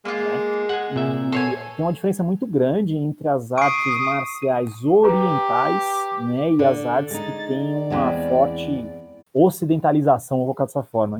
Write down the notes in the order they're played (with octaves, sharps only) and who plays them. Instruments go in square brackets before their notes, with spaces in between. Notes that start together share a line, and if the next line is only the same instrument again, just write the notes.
[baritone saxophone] G#3 [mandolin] A#3 F4
[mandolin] G#4 [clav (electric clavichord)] F#5 G#5
[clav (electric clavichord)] A#2 E5
[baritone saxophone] B3 [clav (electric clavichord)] A4 C#5 [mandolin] G#5 C6
[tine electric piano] C#6 [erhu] D#6 [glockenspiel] C7 D7
[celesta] D#7
[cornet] G4 [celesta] B4 A#5
[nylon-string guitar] D3
[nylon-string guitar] G#3 D#4 [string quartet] A6
[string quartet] D5
[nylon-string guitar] E2 G#3 C4